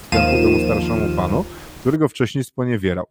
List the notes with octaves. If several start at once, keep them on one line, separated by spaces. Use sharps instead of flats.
D#2 D#3 F3 F5 D#7 E7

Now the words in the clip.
wstępu temu starszemu panu, którego wcześniej sponiewierał.